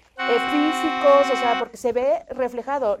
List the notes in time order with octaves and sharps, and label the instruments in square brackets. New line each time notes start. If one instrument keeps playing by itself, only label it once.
[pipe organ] C4 F#4 F#5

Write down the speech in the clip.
eh, físicos, o sea, porque se ve reflejado.